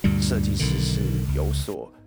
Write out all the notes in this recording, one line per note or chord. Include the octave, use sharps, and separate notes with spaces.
D2 G2 A#2 G3
B1 D3 D#3
C#2